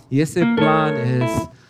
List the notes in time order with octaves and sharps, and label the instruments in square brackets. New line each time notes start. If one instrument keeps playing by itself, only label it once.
[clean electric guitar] A#3
[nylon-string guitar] A3 A4 [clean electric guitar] A#4 C#5
[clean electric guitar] E4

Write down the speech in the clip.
Y ese plan es